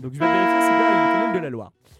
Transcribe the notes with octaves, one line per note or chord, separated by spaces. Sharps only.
A#3 E4